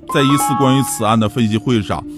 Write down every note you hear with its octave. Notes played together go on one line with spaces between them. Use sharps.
C6
E6
C#6
G#5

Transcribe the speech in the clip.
在一次关于此案的分析会上，